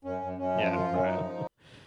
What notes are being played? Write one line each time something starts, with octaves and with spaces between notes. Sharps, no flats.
F#2 C#4
F#2
F#2 C#4
F3
F#2 F4
F#2
C#4
F3 D#4
F3